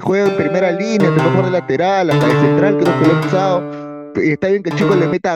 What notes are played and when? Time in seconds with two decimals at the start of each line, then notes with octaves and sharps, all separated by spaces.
0.26 G3
1.00 D#3
1.19 C3
2.11 D3
2.21 D#3
2.30 D3
2.85 C3
3.04 D#3
3.22 D3
4.71 D3
4.81 D#3
4.91 D3